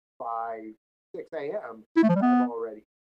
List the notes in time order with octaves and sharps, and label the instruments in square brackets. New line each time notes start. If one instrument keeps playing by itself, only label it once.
[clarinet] E4
A3
F3
G3
B3